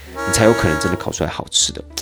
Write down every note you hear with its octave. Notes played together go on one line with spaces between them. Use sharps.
C#4 E4 A#4